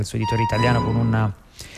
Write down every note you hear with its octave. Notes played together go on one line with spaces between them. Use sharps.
A#5
D2 C#3 F3 G#3 B3 B5